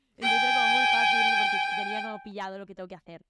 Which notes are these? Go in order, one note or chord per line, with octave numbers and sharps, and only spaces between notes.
G5 G#5